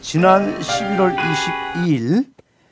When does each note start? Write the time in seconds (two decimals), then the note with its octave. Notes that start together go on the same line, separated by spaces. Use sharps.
0.18 G1 A3 D#5 D#7
0.68 B2 C#4 G4 G#4 D5 F5 G5
1.18 F#4 G#4 B4 A#5 D6 D#7